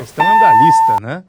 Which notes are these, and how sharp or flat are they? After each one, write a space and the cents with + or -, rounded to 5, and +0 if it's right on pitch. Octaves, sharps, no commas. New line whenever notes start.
A5 +30